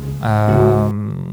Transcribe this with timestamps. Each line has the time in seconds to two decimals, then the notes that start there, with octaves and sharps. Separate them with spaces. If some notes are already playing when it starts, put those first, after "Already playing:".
Already playing: C#2 C#3 G#3
0.48 C#2 C#3 G#3 B3 F#4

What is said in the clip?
Ehm,